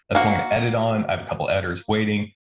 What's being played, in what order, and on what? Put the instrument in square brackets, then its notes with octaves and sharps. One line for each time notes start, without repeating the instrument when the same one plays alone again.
[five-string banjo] A#3 F#4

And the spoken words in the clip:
That's what I'm going to edit on. I have a couple editors waiting.